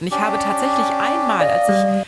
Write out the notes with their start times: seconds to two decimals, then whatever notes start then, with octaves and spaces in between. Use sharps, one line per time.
0.11 C#4 D4 G4
1.39 D5 D#5 F5
1.69 G3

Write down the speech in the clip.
Und ich habe tatsächlich einmal, als ich